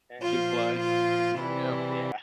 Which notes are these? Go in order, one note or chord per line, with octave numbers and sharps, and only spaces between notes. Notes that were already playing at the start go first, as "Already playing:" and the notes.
A#2 F3 F4
F4
C3 E3 G3 E4